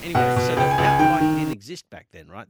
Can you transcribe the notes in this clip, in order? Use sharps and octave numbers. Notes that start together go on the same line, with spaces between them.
B2 F#5
B2
C#2 G5
G#5
C#2
G#5
D#3 G5
D#3